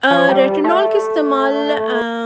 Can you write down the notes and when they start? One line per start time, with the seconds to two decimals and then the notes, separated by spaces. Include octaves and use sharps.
0.10 F3
0.29 G3
0.64 A3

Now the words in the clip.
ریٹینول کے استعمال